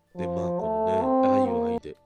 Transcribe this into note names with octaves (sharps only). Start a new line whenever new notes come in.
F3
A3
C4
A#3